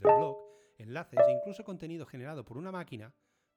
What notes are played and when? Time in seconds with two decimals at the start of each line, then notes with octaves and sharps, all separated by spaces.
0.05 G#4 D#5 A5
1.17 D5 E5